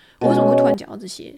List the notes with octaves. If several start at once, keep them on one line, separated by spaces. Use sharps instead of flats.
B2 G#3 C#4